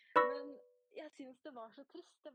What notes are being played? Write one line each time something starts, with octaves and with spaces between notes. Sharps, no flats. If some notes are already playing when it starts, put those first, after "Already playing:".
B4 D5 B5 C#6 E6 A#6